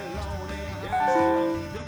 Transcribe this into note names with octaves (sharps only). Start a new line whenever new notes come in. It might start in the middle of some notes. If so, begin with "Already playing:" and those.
F#5
A5
C5
E4